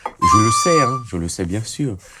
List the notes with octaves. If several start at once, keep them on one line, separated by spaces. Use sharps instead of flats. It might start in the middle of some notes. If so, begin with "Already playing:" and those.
C6
D6